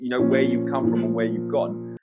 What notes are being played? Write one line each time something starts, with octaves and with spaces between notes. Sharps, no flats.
A#2 F3 C#4
A#2 F3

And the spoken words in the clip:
you know, where you've come from and where you've gone.